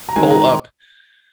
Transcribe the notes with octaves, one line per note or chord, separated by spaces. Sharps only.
A#5
D#3 G#3 C4 G#5
A#5
D#3 C6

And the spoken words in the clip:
pull up